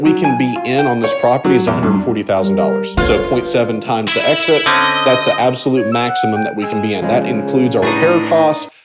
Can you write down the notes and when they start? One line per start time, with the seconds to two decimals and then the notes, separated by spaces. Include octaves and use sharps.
0.05 F#3
0.24 G#5
0.56 F4
0.78 G5
1.04 C#5
1.45 F#3
1.67 E2
1.83 G2
2.36 G3 A#4
2.97 D3 F4 A4 B4 C#5
3.29 G2 F3
4.08 E4 E5
4.66 D3 C4 C#4 D#5
5.77 C#5
5.92 E6
6.09 F#5
6.36 G5
6.62 G#3 G#5 E6
7.02 C#3 F3 G#3
7.82 A2 D4 D#4 B4 C#6 A#6